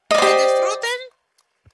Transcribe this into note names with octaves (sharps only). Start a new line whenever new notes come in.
G4 C5 D5 D#5